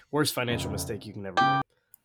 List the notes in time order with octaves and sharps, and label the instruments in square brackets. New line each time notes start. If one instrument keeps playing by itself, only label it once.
[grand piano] F1 F2 C#3
[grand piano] C#3 [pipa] G4